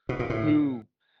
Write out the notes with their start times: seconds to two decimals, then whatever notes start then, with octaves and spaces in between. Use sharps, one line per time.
0.09 B2
0.19 A#2
0.30 A2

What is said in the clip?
who